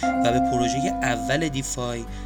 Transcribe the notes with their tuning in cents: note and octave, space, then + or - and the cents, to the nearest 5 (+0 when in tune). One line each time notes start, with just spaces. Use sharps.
C4 +0 F5 +0